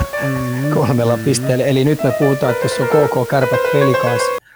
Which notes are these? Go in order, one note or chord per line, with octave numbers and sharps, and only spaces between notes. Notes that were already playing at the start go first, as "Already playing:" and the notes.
Already playing: C#5
D5
D5
D5
D#5
E5
D#5
D5
A#4
B4
C5
B4
A#4
A4
A#4
B4
C5
B4
C#5
C5
B4
C5